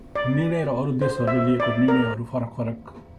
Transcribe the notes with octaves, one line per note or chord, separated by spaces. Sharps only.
D5
C5
E5
D5
A#4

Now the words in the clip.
निर्णय र अरू देशहरूले लिएको निर्णयहरू फरक फरक